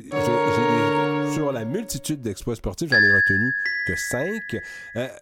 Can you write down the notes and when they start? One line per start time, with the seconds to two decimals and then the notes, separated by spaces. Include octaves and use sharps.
0.12 D3 A#4 C#5
2.92 G#6 A6
3.66 B6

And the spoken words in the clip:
j'ai des sur la multitude d'exploits sportifs, j'en ai retenu que cinq. Euh,